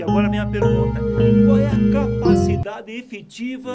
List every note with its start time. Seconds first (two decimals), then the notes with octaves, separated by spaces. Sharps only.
0.08 C2 A#2 G#3 G#4
0.62 C2 A#2 G#3 A#4
1.16 C2 A#2 G#3
1.70 C2 A#2 G#3
2.25 G1 F2 C3 G3 F4